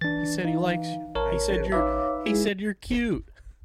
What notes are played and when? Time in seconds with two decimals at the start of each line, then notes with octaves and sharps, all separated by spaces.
0.01 E3 D4 A6
0.45 D#4 F5
1.15 A1 A#4 C#5 A5
1.72 D#4 B4 C#5 E5 F5 D6
2.26 G#3 E4 G#4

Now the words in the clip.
He said he likes you. I he said do. you're. He said you're cute.